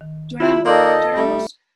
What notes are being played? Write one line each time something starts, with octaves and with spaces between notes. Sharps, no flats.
D#3
C3 E4 F4
A#3 D#4 A4 D5 D#5 F5 C6 D6
G3 A3